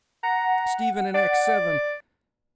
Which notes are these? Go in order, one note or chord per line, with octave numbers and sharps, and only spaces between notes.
F#5 A#5
D5